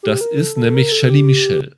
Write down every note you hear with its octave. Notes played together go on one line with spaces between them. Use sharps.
G4
A#4
A4
A4
A#4
A4
G4